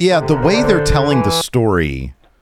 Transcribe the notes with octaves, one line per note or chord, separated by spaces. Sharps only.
D3
C3
D3 A#4
C3 C5
D3 D5
C5
E3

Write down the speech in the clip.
Yeah, the way they're telling the story,